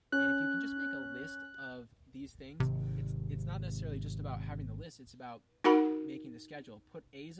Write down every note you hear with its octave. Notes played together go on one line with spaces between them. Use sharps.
C#4 F#6
G#1 C3
D#4 F#4 A#4 F#5 B5